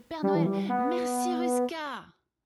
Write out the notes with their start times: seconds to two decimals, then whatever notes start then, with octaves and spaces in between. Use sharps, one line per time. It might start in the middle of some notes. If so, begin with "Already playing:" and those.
0.23 G3
0.35 E3
0.46 G3
0.69 B3